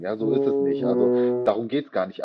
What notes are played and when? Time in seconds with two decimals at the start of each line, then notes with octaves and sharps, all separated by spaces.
0.21 C#3
0.79 B2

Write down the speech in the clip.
Ja, so ist es nicht. Also darum geht es gar nicht.